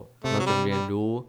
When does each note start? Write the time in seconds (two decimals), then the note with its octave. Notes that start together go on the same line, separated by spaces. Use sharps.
0.24 C3 A3
0.39 F#3
0.47 G3
0.70 G3